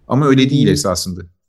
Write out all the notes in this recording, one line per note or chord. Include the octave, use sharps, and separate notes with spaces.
C#3
D3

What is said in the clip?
Ama öyle değil esasında.